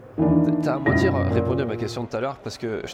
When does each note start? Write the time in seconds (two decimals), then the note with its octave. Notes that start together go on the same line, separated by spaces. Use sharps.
0.18 D#3 E3 A#3 D4
0.86 F#1 B2 E4 A#6
1.31 A#2